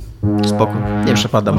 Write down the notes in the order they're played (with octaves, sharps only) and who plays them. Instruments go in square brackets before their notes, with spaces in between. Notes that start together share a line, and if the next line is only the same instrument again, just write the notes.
[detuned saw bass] G#2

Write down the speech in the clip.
Spoko. Nie przepadam.